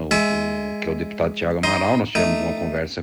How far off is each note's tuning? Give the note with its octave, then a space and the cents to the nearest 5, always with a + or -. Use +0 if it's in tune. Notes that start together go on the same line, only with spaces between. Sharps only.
G#3 +0 E5 +0 G#5 +40
D#4 +25 D#5 +0 C6 +0
A3 +0 D#4 -5